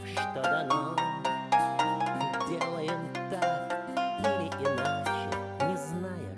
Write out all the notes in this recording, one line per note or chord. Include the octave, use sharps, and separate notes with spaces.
G#3 G5
F3 F5
D#4 C#6
G3 A#5
C3 A#5
A#3 G#5
D#3 A#5
G#5
F4
A#5
A#3
C#6
C4 C6
G3
F4
C4 F5
F3
F4
C#4 C#5
G3
C#5
F4
F5
A#3 G5
G3
C#4